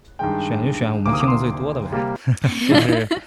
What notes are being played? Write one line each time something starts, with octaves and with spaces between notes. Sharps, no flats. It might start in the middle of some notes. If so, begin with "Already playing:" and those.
G2 D#3 G#3 G5
D2 C3 D#3 A#3 D6
D#6
D6
C6
C3 G3 A#3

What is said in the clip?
选就选我们听的最多的呗， 就是